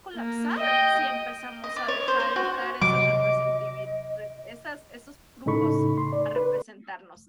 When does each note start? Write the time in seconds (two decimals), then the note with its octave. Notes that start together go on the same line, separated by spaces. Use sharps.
0.15 A#3
0.58 D#5 G5
1.64 D#5
1.76 D5
1.88 C#5
2.08 C5
2.20 C5
2.36 F#4
2.82 C3 F#3 D#5 D6
5.46 A2 C#3 D#4 A4 B5 C#6
5.98 C6
6.13 D5
6.36 B4